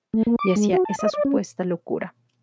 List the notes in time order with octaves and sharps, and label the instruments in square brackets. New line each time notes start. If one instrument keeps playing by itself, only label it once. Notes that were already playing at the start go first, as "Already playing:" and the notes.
[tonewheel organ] A3
A#3
D6
G#3
F#4
A5
D#5
D5
C#4